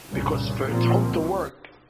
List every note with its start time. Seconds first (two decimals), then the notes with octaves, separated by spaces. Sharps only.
0.11 C2 G2 A#2 C#3
0.67 A#2 F3 A#3 C4
1.06 C#2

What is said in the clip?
Because for Tchum to work,